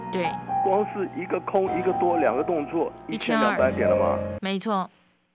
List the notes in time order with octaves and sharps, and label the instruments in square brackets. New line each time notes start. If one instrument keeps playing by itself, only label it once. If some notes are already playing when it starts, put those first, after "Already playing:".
Already playing: [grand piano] B1 B2 F#3 A#3 [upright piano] A#5
[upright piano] G#5
G5
[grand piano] A#1 A2 F#3 B3 D#4 [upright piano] F#5
[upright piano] G5
F#5
E5
[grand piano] F#1 F#2 D#3 G#3 C4 [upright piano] D5
[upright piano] D#5
C5
C#5
D5